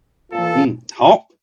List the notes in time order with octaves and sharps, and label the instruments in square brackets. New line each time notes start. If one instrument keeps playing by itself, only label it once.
[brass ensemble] A#2 F4 A4